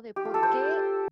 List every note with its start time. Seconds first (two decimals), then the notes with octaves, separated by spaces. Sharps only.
0.16 G4
0.25 F4
0.34 A4
0.43 C5